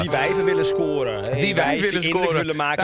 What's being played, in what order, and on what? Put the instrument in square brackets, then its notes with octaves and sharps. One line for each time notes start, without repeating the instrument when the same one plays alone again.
[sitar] D3 G3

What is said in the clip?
die wijven willen scoren. Die wijven willen scoren. willen maken.